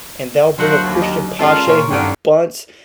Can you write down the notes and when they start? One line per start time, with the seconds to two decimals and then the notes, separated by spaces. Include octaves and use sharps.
0.58 D3 F#3 A3 F4 A#4 C5 F#5
0.82 D#2
1.02 D#5
1.39 G#3 C#4 F4 A4 A#4 D5
1.67 A#2 G#4 A#4 C#5
1.90 G2 D3 D#3 C#4 D5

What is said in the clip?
and that'll bring up Cristian Pache, who bunts